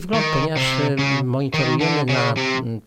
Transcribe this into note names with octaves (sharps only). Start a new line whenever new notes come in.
D#3
C3
C#3
D#3
D3
C#3
C3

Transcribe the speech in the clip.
wgląd, ponieważ y, monitorujemy na mm,